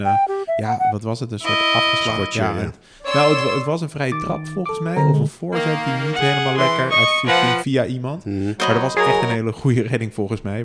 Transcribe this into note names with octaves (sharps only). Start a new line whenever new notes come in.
G5
G4
E5
F#5
F#5
E4 D#5
C#5 D5 C6 E6
D#3 D6 A6
A4 D6
D3 C4 A#4 A#5
G#3
D#3 A#3
G#4 F#5
E3 C6
D#5 C#6 C#7
F3 B4 F#5
F#3 C5 D#5 B5
F#3 G#4 A#4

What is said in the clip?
eh, ja, wat was het? Een soort afgeslagen... Schotje, ja. het- nou, het, het was een vrije trap volgens mij, of een voorzet die niet helemaal lekker... Hij ging via iemand. Mhm. Maar dat was echt een hele goede redding volgens mij...